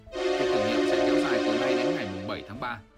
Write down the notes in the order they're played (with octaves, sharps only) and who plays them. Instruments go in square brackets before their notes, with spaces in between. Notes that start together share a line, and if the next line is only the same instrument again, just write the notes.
[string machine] D4 F4 F#4 C5 D#5